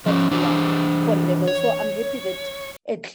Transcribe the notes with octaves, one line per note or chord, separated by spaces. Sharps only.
F3 C#4
E3 D4 C5
C#5